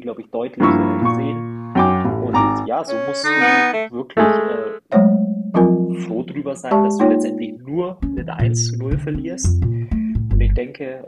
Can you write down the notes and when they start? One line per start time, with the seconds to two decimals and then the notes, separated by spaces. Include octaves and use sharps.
0.60 G2 F3 A#3 E4 C#6 E6
1.02 A#2 C#6
1.75 F#2 F#3 G5 G#5 D6
2.05 A1
2.33 G#1 A#5 D6
2.89 C#4
3.24 D3 D#4
3.41 B3
3.73 A3
4.17 G#3 A3
4.92 F#3 G#3 A3 C5 C#5 E5
5.54 F3 F#3 C4 F4 A#4 G#5
6.71 G#3 G4 D5 E5 A5 C#6
7.00 A#3 D#4 F4 C#5 G5
8.02 C#4
8.17 E3
8.39 A#2
8.91 D3
9.15 C4
9.44 F2
9.62 A#2
9.91 A3
10.15 A2
10.31 G1